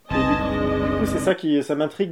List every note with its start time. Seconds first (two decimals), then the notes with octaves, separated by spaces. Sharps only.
0.10 F#1 C2 C4 D#4 B4 D#5 G#5 A5
0.42 G#3 D4 D#5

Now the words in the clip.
Et du coup, du coup, c'est ça qui, ça m'intrigue.